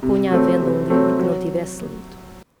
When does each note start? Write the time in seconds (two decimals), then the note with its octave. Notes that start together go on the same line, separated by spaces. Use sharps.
0.02 C3
0.31 F#3 A3 C4
0.61 C3
0.90 F#3 A3 C4
1.19 F#3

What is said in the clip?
punha à venda um livro que não tivesse lido.